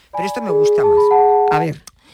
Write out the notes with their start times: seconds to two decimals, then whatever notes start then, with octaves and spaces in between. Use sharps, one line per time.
0.13 D5 G#5 B5
0.49 G#4
0.83 G#4 A5
0.97 B5
1.11 F#5 A5
1.19 G#4